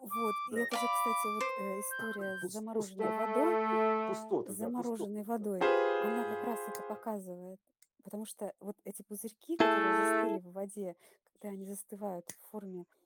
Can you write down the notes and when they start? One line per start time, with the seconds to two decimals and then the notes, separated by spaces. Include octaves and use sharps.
0.11 D6
0.56 A#6
0.71 D5 F5 B5 D6
1.41 C5
1.91 G6
2.21 G6
3.01 A3
5.60 F4 G4 G#4 B4 C5 D#6
9.60 A3 E4 G#4 A4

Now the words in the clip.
Ну, вот, да. и это же, кстати, вот э, история Пуст, с замороженной водой, пустоты, замороженной да, водой, она как раз это показывает. Потому что вот эти пузырьки, которые застыли в воде, когда они застывают в форме